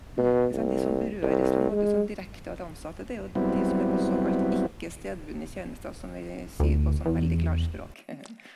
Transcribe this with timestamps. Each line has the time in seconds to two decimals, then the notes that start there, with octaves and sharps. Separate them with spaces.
0.18 B2
0.53 C2
1.23 C2
1.72 G#3
3.35 F#3 G3 B3 C4 E4
6.60 D2
7.06 E2